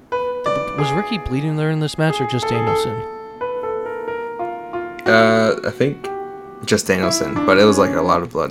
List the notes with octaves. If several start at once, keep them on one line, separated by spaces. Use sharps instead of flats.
B4
D5
G#4
G#4
A4
G#4
A4
B4
A4
A#4
A#4
F4
F4
F#4
G4
E4
D4
C#4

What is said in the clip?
was Ricky bleeding there in this match or just Danielson? Uh, I think just Danielson, but it was like a lot of blood.